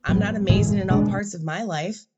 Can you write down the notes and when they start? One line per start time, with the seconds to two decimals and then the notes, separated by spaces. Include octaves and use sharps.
0.08 A2 F#3 B3
0.49 A2 E3 G#3
0.90 B2 G#3 B3 D4